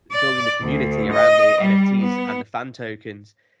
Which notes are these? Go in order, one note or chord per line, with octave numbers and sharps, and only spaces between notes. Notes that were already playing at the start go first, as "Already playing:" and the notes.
D5
D2
D#5
G3
B3